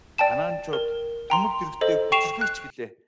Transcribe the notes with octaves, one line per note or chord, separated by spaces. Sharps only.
D5 G5 A5 E7
A#4
G5 A#5 C6
A4 C5 D#5
G5 C#6 C7 E7 F7
F#6